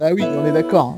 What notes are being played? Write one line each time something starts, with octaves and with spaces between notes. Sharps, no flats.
B3 E4 A4 C#5 E5